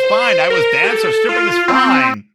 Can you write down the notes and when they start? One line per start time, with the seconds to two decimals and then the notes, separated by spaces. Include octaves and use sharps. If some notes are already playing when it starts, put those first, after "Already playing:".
Already playing: C5
0.50 A#4
0.84 G4
0.89 A4
1.29 F4
1.68 C4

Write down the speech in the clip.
fine. I was dancer. Stripping is fine.